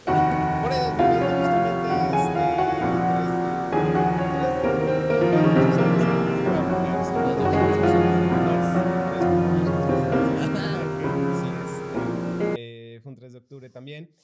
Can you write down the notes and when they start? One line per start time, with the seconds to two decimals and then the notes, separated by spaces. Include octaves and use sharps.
0.07 F1 D#2 D#3 F#4 F#5
0.99 C2 C3 F3 F4 F5
1.21 C#4 C#5
1.44 F4 F5
1.90 F1 D#2 C#3 F3 F#4 F#5
2.12 G#4 G#5
2.35 F4 F5
2.58 F#4 F#5
2.81 C2 A#2 F3
3.72 D#2 C#3 F3 G#4 G#5
3.95 F#4 F#5
4.18 C#4 C#5
4.42 C4 C5
4.63 C2 C3 D#3 A#3 A#4
4.81 A#4
4.87 C4 C5
5.10 A#3 A#4
5.21 F3 F4
5.33 D#3 D#4
5.44 C#3 C#4
5.55 A#1 G#2 C3 F3 C4
5.78 A#3
6.01 A#3
6.46 G#1 F#2 F3 F#3 F#4
6.70 F#3 F#4
6.92 G#3 G#4
7.15 A#3 A#4
7.37 F#1 F#2 D#3 G#4
7.45 F#4
7.53 G#3 G#4
7.61 F#3 F#4
7.83 F3 F4
8.30 C2 A#2 F3
8.75 F#3 F#4
9.20 F#1 F2 D#3 F3 F4
9.43 D#3 D#4
9.66 C#3 C#4
9.89 C3 C4
10.12 C2 C3 D#3 A#3
11.03 C#2 C#3 F3
11.94 C2 A#2 F3 A#3
12.40 G#3